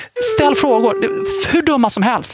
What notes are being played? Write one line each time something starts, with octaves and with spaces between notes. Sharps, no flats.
B4
A4
F#4
G4
G4